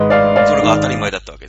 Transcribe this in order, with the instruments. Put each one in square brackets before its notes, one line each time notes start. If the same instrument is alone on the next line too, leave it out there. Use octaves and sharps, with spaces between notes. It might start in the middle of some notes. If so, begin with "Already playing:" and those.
Already playing: [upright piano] G#2 D#3 G#3 B4 D#5
D5 F5
D5 F5
G#2 D#3 G#3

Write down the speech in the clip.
それが当たり前だったわけ。